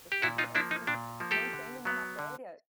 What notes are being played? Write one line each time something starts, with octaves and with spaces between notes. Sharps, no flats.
G4
A#2 E4 F#4
D#4 F4
F3 A#3 D4 E4
D#4
A#2 D4
F3 A#3
G4 A4
D3
F#3 B3
D3